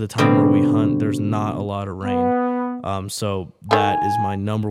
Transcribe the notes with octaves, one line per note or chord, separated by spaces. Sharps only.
B2 D3 G3 C4
B3
D#3 A3 G#5